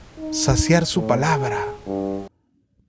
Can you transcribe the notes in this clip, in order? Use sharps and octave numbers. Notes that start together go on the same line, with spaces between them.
D#4
A2
G#4
G2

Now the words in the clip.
saciar su palabra.